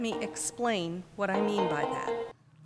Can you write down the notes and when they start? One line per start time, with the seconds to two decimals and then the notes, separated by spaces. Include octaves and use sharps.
0.12 A#3 D#4
1.34 A#3 D#4
1.58 A#3 D#4
1.83 C4
2.07 A#3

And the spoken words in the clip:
me explain what I mean by that.